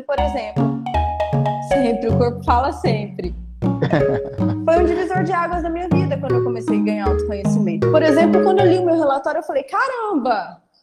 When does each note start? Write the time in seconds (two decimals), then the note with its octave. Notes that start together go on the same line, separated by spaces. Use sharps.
0.18 C#2 F#5 A#5
0.56 C#3 A#3 C#4
0.86 F#5
0.94 D#2 D#5 G#5
1.20 D#5 G#5
1.33 C#3 A#3
1.46 D#5 G#5
1.71 G#1 C#5 F#5
2.09 F#2 C#3 F#3
2.48 D#2
2.85 C#3 F#3
3.24 A#1
3.62 A#2 F#3 C#4
3.90 D#5
4.00 G#1 G#4 C#5
4.38 G#2 F#3 D#4
4.76 C#2 G#4
5.15 C#3 F#3
5.53 A#1
5.91 G#2 D#3 F#3 C#4
6.30 A#2 F#4
6.68 G#3 D#4
7.06 D#2 G#4
7.45 D#3 G#3
7.82 A#2 F#4 A#4
8.08 G#4 C#5
8.21 G#3 D#4
8.33 G#4 C#5
8.59 A#2 C#5 F#5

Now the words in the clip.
por exemplo. Sempre, o corpo fala sempre. Foi um divisor de águas na minha vida quando eu comecei a ganhar autoconhecimento. Por exemplo, quando eu li o meu relatório, eu falei: caramba,